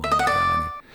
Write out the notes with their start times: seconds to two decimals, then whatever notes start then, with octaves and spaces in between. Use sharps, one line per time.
0.04 E5
0.11 D#5
0.19 F#5
0.27 D5